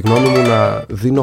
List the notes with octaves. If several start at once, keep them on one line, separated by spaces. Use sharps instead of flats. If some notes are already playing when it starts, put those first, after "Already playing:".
A4
D5
C#6
E5
D5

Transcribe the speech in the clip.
γνώμη μου να δίνω